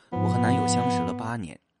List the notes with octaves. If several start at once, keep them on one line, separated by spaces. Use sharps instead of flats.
G#2 F3 B3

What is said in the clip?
我和男友相识了八年，